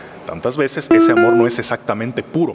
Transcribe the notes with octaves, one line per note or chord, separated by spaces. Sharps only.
E4
F4